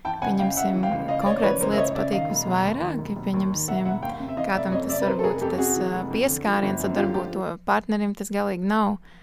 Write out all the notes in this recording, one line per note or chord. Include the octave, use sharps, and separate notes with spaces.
E3 G5 A5
C#2 F#5 G#5
C#2 F5 G5
C#3 E5 F#5
E3
F5 G5
C#2
C#2 D#5 F5
D5
C#3 C#5 D#5
D5
E3 B4 C#5
C#2 A#4 C5
E5
C#2 C#5 D#5
C#3 D5 E5
D#3 D#5 F5
E1
E1
D#2
D#3
E1
E1
D#2
D#3
E1 E5 F#5
E1 E5 F#5
D#2 F5 G5
C3
E5
E3 D#5 F5
F1 D5 E5
F2 C#5 D#5
C3 D5 E5
B4
E3 A#4 C5
A4
F1 G#4 A#4
F2 G4 A4
C3 F#4 G#4
E3
F1
F2
D3
F3
G1
F#2
D3 F4 G4
F3 F4 G4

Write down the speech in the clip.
pieņemsim konkrētas lietas patīk visvairāk. Ja pieņemsim, kādam tas var būt tas uh, pieskāriens, tad varbūt to partnerim tas galīgi nav